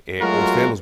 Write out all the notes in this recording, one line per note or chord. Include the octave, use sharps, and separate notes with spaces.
F#3 G#3 A3 F4 F#4 A#4